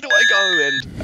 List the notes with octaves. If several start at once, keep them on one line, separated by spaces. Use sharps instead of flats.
G#6
A6
A6